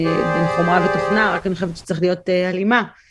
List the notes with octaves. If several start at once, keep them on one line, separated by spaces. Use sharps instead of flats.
G4 G#4 C5 D5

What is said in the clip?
בין חומרה ותוכנה, רק אני חושבת שצריך להיות הלימה,